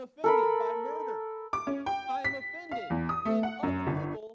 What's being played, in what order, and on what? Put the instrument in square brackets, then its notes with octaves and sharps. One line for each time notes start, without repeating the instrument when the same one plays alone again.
[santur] A4 A#4 B5
[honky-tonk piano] D6
C#4
G5
B6
F5
E2
D#6
A3
F#5
F#2
G1